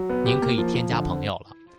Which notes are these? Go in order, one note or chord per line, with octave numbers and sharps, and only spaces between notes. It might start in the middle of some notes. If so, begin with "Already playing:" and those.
Already playing: F#3
B3
G4
A#3
F3
F3
D3
C4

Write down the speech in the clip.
您可以添加朋友了。